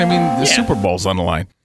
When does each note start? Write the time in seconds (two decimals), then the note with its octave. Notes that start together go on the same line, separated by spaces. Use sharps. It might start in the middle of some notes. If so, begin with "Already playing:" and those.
Already playing: A#3
0.10 C4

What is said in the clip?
I mean, the yeah. Super Bowl's on the line.